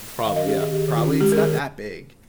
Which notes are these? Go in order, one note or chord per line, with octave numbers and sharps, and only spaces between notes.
D#3 F5
C#4 D#5
G4
D#3 G#4
D#3 G4
D#3
F4
C#4
G#3 G4
A#4
D#3 G#4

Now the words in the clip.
Probably, yeah. Probably it's not that big.